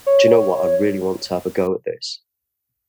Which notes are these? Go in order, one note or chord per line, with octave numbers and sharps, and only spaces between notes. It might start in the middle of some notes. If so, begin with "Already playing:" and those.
C#5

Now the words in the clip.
do you know what? I really want to have a go at this